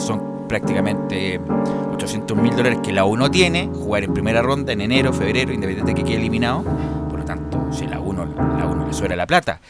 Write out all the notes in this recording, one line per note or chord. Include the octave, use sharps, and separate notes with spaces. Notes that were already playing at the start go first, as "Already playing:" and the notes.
Already playing: D3 G3 A#3 C#4
D3 G3 A#3 C#4
D3 G3 A#3 C#4
D3 G3 A#3 C#4
E2 C#3 F#3
E2 C#3 F#3
E2 C#3 F#3
E2 C#3 F#3
D2 C3 D#3
D2 C3 D#3
D2 C3 D#3